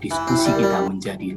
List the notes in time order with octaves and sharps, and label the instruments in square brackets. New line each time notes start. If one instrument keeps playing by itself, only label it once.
[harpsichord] E3
[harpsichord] C4 [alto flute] E4
[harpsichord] G3
[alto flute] A#4
[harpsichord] G3